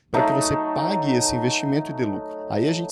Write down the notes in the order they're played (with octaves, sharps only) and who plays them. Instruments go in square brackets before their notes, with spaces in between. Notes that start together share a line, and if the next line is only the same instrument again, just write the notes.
[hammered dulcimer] F#3 A3 D#4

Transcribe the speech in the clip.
para que você pague esse investimento e dê lucro. Aí a gente